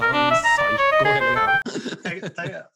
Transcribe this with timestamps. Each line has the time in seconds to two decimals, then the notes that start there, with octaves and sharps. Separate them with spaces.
0.02 A#4
0.13 D4
0.31 E5
0.44 A#5
0.58 D5
0.79 C#5
0.92 D#5
1.05 G#4
1.21 C5
1.36 A4
1.47 G5